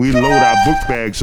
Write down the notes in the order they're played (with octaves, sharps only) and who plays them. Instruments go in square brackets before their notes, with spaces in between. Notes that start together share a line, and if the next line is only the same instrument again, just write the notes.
[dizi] D#5
A#5
G5